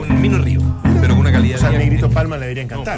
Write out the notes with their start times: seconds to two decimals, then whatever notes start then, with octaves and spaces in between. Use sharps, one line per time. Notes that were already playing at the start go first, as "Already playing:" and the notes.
0.09 E2 C3 A3 C4
0.85 F2 C3 A3 C4
1.10 G3 A#3
1.34 A3 C4
1.60 C2 A#2